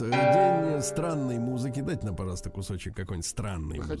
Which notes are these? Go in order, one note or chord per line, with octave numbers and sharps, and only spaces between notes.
C#3 G3 G5